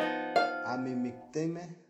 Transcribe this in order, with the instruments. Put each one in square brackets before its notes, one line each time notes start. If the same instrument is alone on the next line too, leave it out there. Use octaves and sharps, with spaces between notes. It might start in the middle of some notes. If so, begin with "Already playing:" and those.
Already playing: [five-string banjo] F3 B3 D#4
F5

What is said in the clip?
amimicteme